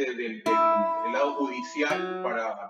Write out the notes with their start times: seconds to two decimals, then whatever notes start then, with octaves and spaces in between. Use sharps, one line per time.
0.46 E4
1.90 F#3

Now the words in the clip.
del, del- del lado judicial para,